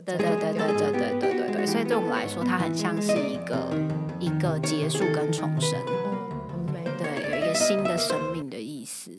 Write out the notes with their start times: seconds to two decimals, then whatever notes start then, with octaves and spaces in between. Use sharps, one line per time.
0.19 G#3 G#4
0.37 G#3
0.57 G#3 A4
0.68 G#4
0.74 G#2
0.93 B3 G4
1.12 B3
1.23 G4
1.30 B3 F#4
1.48 G#3
1.58 F#4
1.67 E3 G4
1.85 B3
1.92 A4
2.05 B3
2.17 C#5
2.23 G#2
2.41 B3
2.60 E3
2.79 G#3
2.97 G#3
3.09 D#5
3.16 C3 D5
3.34 F2
3.53 C3
3.71 D#3
3.90 F2
4.09 F2
4.26 D#3
4.46 C3
4.63 D#3 C#5
4.82 C3
4.95 G#4
5.00 D#3 A4
5.20 D#3
5.38 D#3
5.57 C3
5.63 B4
5.75 C3
5.87 B4
5.93 F#3
6.12 A#3
6.31 D2
6.49 D2
6.68 D3
6.86 A#3 C5
7.04 A#3 C#5
7.17 C#5
7.23 D2 D5
7.33 E5
7.41 G3 D#5
7.55 E5
7.60 A#3 D#5
7.79 D2
7.85 E5
7.97 A#3
8.10 C5
8.16 D2